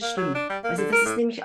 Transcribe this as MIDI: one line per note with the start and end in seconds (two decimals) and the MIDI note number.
0.02 0.15 58
0.17 0.31 54
0.35 0.49 62
0.50 0.58 55
0.64 0.73 58
0.78 0.92 50
0.93 1.03 70
1.06 1.15 45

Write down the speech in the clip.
Stimmen. Also das ist nämlich